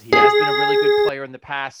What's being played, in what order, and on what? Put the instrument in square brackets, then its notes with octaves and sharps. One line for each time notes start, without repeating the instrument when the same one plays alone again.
[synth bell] G#4